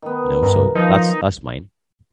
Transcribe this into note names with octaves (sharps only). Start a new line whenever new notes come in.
D#3 B3
G2 A#4
F3 D#4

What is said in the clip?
You know, so that's that's mine.